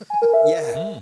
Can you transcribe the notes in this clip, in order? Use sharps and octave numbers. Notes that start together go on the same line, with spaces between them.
G#5
A#4
E5